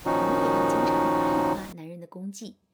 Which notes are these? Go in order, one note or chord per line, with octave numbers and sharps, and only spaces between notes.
A#2 D#3 F3 C#4 D#4 F#4